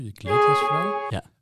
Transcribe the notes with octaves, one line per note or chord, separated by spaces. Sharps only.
G#4 C#5